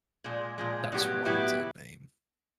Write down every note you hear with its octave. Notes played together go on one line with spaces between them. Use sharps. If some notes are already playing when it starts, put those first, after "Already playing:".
A#2 F3 G#3
A#2 F3 G#3
A2 F#3 B3 E4 G4
A2 F#3 B3 E4 G4